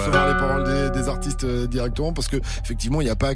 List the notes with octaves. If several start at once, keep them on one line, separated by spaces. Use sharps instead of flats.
F#3 D6 F#6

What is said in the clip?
recevoir les paroles des, des artistes euh, directement, parce que effectivement, il n'y a pas